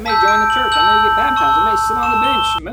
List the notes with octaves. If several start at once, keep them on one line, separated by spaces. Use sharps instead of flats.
A5 E6 G6 B6
D7
F#7
A5 E6 G6 F#7
A5 C#6 E6
A5 C#6 E6 E7
G7